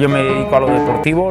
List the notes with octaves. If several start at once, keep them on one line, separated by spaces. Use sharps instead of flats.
D#5
G#3
D3
D#3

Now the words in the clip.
yo me dedico a lo deportivo,